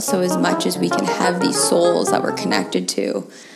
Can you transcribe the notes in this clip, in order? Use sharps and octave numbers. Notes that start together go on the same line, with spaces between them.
D3 C#4
C#4
D#4
G#3 D#4
E4
F3
D3
C#4 F4
G#3 A#4
F3 B4
D3 A#4
C#4 G#4
A4
G#3
G#4
F3
C3 G4
C3
A4
G#3
A#4
E3